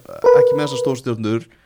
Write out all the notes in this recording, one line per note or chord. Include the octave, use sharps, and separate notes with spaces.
A#4 B4